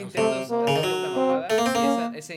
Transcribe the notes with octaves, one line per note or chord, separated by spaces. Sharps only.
C3 A3
A#3
C#3
D#3
F#3
C4
A3
A#3
C4
A#3
C#4